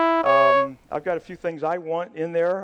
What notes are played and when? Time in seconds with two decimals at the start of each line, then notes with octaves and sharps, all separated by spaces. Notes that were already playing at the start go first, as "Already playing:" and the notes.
Already playing: E4
0.24 C#5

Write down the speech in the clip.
Um, I've got a few things I want in there.